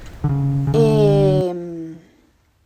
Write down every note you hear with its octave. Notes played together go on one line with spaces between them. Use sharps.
D3
C#3
C#3
D3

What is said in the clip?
Em,